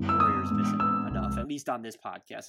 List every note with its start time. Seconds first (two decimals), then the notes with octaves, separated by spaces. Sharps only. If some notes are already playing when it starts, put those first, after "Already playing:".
Already playing: F#2 D3 G3 B3 E4
0.09 E6
0.20 D#6
0.51 A2 E3 G#3 B3 D4
0.80 E6
1.10 C2 C3 F3 G#3